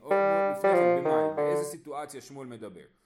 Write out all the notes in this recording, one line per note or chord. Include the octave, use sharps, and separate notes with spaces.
G3
G3
F3
D#3
D3